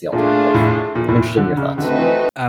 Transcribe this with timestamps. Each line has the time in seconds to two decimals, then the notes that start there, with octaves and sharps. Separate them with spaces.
0.12 A#2 A3 D4 F4 G#4
0.54 A2
0.95 A#2
1.08 A2
1.16 A#2
1.37 D3
1.57 C#3
1.78 D3 A3 C4 D#4 F#4 B4
1.99 E3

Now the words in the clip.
the alternative. I'm interested in your thoughts. Uh,